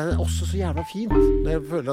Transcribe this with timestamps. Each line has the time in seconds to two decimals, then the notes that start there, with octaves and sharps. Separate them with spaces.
0.11 E2
0.77 A5
1.11 E1 D4 D#4 G4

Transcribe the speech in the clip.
er også så jævla fint når jeg føler